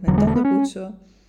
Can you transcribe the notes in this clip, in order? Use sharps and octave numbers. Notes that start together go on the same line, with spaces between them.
E1 E2 D3 F#3
G#3
A3
B3
C#4